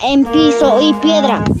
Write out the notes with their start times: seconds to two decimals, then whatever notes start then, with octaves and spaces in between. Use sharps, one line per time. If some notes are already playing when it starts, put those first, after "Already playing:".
0.24 A#3
0.63 G#3
1.01 G#3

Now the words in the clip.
en piso y piedra.